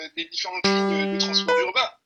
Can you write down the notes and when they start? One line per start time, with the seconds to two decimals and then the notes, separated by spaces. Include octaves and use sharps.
0.64 G3
1.48 B4